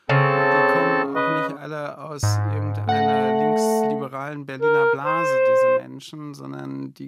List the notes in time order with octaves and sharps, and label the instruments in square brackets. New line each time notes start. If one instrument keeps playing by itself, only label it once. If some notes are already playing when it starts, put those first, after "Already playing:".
[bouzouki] C#3 [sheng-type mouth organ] C4 A4 A5
[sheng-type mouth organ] B4 D#5
[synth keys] G#2
[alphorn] A3 [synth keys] F#5 A#6
[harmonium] A#4
C5